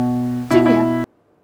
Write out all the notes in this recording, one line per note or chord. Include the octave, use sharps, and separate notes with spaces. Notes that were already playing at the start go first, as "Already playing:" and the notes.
Already playing: B2
B2 E4
E4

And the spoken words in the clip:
今年，